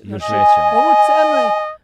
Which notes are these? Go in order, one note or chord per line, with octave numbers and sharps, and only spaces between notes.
D#5 G#5